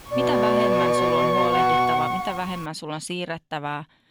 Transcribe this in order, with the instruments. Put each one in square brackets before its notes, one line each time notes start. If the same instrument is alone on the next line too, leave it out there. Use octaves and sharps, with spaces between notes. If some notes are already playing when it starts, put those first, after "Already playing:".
[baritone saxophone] B2 [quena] D5 [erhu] C#6
[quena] F#5